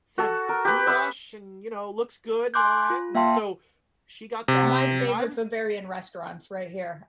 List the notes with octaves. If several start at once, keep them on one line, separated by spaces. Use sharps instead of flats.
F#4 A4
A#4
G4 B4
E5 F#5 D#6
G#5 C6 D6 F#6 G6
F4
A#3 E5 F5 G5 A5 C6
C3